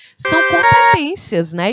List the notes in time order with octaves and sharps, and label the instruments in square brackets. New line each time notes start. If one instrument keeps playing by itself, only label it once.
[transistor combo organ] G4 C5
[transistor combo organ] A#4 C#5 [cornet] A#5